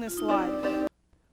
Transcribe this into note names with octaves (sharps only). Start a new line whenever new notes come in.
F4
D#4
C4 D4 G4 D5
C4 D#4 G4 D5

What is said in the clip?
this life